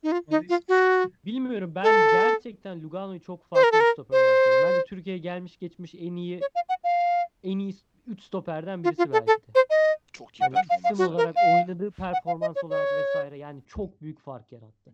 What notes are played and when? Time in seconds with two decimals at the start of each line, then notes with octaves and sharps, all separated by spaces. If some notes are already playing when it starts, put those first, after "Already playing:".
0.03 D#4
0.12 F4
0.31 D#4
0.49 F4
0.69 F#4
1.83 A4
3.55 C5
3.63 A#4
3.72 A4
3.80 A#4
4.12 C5
6.41 C#5
6.55 F5
6.69 F#5
6.84 F5
8.84 F4
8.98 F4
9.13 A4
9.27 A4
9.55 C5
9.70 D#5
10.41 F#5
10.55 F#5
10.70 F5
10.84 F5
10.98 F#4
11.17 A#4
11.36 F5
12.13 F#5
12.27 F5
12.41 D#5
12.56 C#5
12.70 C#5